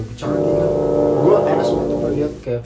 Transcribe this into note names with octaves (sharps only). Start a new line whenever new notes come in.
D2 G2 A#2